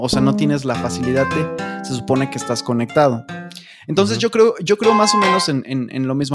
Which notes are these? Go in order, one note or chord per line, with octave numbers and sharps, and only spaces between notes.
G#3
F2
D5
C5
E3
G3
C#4
A4
F5
F3
G#4 C5
F3 C5 G5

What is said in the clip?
O sea, no tienes la facilidad de, se supone que estás conectado. Entonces yo, creo, yo creo más o menos en, lo mismo.